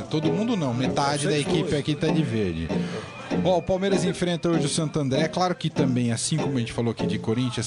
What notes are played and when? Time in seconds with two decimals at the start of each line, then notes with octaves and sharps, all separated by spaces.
0.23 G#2 D#3 G#3 B3
0.84 E2 C#3 F#3
1.46 F#3 A3 C4
2.07 D3 F3 A3 C4 E4
2.70 G2 D3 F3 A#3
3.31 F#2 D3 F3 A#3 C#4
3.92 D#3 G3 A#3 C#4 F4
4.53 C#3 F#3 B3
5.15 F#3 A#3 D#4
5.76 C3 F3 A#3 D4
6.38 D3 G3 C4 F4 A4
6.99 C#3 F3 A3